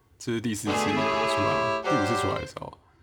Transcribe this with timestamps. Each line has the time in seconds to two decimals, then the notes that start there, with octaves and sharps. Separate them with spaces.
0.67 B2 D3 A3 G#4
0.97 E4 G4 C#5
1.85 F#3 G3 G4 C5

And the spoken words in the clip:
这是第四次出来嘛？第五次出来的时候，